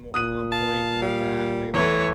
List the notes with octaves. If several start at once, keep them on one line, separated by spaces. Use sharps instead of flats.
A#2 D#6 F#6 D#7
F5 A5
G3
E2 E3 A3 C#5